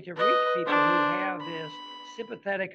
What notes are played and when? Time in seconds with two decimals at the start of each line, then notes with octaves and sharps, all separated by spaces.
0.16 B4 D#5
0.66 D4 C5
1.41 B5